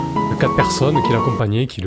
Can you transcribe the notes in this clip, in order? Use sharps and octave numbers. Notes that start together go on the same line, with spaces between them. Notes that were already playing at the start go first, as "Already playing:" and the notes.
Already playing: E2 C#3 A#5
G#3 B5
E2
C#6
F#3 B5
A#2
A#5
A#3 B5
C#6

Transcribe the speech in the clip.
de 4 personnes qui l'accompagnaient,